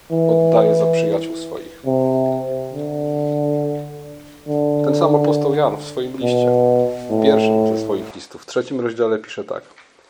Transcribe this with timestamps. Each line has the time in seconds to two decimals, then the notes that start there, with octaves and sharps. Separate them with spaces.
0.11 E3
1.86 C3
2.74 D3
4.49 D3
6.23 B2
7.10 A2